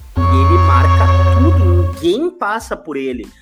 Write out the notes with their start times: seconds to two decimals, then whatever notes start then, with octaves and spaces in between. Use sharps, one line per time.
0.17 F2 C#5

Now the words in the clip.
ele marca tudo, ninguém passa por ele.